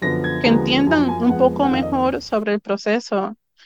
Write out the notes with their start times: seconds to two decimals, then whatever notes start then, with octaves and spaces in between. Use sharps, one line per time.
0.02 F#2 D3 F3 B3 A#6
0.24 G#6
0.44 D#2 D3 F3 G#3 B3 A#5
0.86 F#2 F3 A#3 G#5
1.08 G#5
1.29 F2 F3 G#3 B3 F#5
1.63 F#5
1.71 F2 D#3 A#3 F5
1.82 D#5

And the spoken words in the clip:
que entiendan un poco mejor sobre el proceso